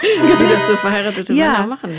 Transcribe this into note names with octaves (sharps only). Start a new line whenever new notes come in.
C3 D#4 G#4 B4 D#5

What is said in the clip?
Wie das so verheiratete Männer machen.